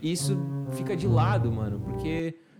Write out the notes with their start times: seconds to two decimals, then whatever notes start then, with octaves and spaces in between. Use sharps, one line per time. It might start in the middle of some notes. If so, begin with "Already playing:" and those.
0.16 C#3
0.66 C3
0.99 D2 A#2
1.33 F#1
1.80 A#1 G3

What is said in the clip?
E isso fica de lado, mano, porque